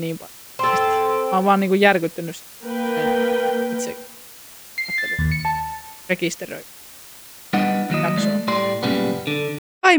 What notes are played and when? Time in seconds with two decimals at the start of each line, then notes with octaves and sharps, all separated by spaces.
0.59 C4 A4
2.63 A#3 A#4 B4 G5
4.78 C7
4.98 A6
5.19 D#2
5.32 C#7
5.45 A5
7.53 G3 B3 D4 E4 D#5 F#5
7.90 D#2 F#3 E4 D#5
8.17 G#3 A3 D5
8.48 A2 G3 D5 C6
8.83 F#2 A#2 C#3 G3 B3
9.27 D3